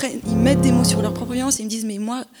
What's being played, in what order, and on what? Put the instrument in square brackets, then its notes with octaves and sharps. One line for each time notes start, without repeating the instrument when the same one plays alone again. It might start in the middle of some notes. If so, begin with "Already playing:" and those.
[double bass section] C#2 G#2 F3 C4